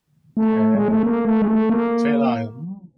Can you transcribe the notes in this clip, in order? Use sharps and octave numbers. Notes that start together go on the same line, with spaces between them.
A3
G#3
A3
A#3
A3
G#3
A3
A#3